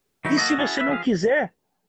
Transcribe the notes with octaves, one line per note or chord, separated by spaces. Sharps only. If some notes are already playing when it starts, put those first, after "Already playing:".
D#3 F#3 D#4 E4
A#3 F#4 A4 D#5
C#4 E4 F#4 G#4 A5
B4 E5
F3 G#4 F5